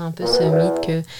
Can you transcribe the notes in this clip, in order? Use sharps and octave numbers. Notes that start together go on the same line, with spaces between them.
A#2
B2
F#2
E2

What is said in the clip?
un peu ce mythe que